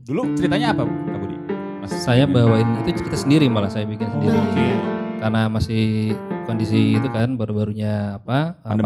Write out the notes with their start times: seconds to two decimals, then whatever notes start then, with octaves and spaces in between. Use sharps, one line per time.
0.23 D3
0.44 D3
0.65 E3
0.86 F3
1.07 F3
1.49 G3
1.91 F3
2.18 C#3
2.47 A#2
2.74 A2
2.95 F3
3.16 G3
3.38 A3
3.50 A#3
3.59 A3
4.00 A#3
4.33 A#3
4.42 A3
4.56 F3
4.70 G3
4.84 A3
6.10 G3
6.30 F3
6.52 E3
6.73 C#3
6.94 A#2